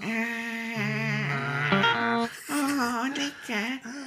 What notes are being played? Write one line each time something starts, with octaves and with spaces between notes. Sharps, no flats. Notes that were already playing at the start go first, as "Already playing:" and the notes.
G3
A#4
A#3